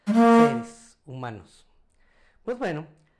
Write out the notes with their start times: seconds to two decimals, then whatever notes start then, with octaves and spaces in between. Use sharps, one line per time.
0.07 G#3
0.14 A#3